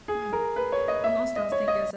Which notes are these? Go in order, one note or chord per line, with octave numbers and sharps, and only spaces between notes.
G#4
A#4
B4
C#5
D#5
E5
D#5
C#5
D#5